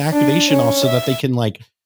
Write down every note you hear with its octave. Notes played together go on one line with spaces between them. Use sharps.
D4
C#4
E5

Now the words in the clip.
activation off so that they can like